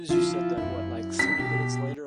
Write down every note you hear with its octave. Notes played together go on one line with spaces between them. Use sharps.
F3 E4 F4
F#2 E4
B6
B2 G4